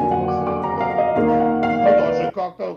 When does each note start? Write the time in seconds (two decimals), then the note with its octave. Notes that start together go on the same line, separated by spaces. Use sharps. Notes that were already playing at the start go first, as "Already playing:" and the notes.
Already playing: F2 D3 F#3 A#3 G#5
0.11 F#5
0.28 D6
0.47 D6
0.64 A#5
0.80 F5
0.98 D#5
1.16 D#2 D#3 A#3 F5
1.40 F#5
1.63 F5
1.86 D5
2.04 B4